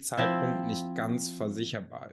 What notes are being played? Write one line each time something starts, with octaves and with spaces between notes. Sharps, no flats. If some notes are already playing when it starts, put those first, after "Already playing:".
F3 C4 E4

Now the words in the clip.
Zeitpunkt nicht ganz versicherbar